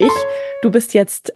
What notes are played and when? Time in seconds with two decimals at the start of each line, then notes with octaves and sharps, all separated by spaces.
0.02 A4
0.09 C6
0.16 C#5